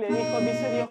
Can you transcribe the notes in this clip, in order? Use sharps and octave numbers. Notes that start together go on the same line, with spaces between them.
G#2 B2 D#4
G#2 B2
A#2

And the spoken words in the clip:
le dijo, dice Dios